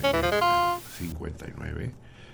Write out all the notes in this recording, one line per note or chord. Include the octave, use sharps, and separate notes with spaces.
C#4
E3
F3
G#3
F4